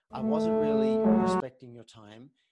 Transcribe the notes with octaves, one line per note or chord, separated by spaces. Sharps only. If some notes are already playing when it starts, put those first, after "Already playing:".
A3
F#3